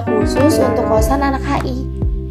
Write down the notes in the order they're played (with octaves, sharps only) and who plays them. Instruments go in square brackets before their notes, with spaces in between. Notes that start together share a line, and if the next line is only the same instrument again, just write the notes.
[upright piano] D4
D#4
D4
A3
G#3
A3
G#3
A3